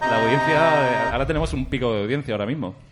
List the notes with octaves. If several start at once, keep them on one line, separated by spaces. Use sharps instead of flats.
C3 D#5 A#5 G6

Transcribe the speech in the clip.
La audiencia, eh, ahora tenemos un pico de audiencia ahora mismo.